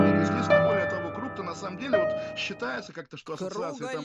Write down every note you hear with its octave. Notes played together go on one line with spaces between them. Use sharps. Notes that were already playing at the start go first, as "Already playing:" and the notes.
Already playing: G2 E3 G#3 D5
D5
D#5